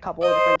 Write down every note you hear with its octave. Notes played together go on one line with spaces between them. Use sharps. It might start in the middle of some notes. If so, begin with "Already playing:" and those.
C5 D#5